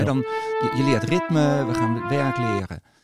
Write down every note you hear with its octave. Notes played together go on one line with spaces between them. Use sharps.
A4
A4
E4
E4
C4
E4
F4